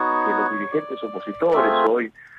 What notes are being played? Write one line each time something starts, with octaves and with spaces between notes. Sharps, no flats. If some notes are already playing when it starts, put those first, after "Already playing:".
Already playing: B3 D#4 F#4 C#5
D5
A3 C4 F4 G#4 E5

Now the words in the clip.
que los dirigentes opositores hoy